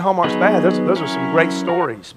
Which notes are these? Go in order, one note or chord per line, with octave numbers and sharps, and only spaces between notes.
F#3 B3 D#4 G#4 B4
F#3 C#4 E4 A#4 C#5
F#4 A#4 C#5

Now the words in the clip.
Hallmark's bad, those, those are some great stories,